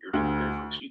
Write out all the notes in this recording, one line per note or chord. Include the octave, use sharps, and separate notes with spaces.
D2